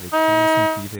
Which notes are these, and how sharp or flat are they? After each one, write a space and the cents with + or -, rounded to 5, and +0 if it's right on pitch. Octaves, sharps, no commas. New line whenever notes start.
D#4 +40